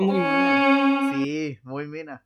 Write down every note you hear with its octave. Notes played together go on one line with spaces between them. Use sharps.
C#4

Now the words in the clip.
muy mina. Sí, muy mina.